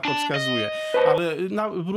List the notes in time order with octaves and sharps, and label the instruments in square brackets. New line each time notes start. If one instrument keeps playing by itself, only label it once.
[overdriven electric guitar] D4 A5
D#5
[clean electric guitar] B4 C5 A5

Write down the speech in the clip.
to wskazuje. Ale na,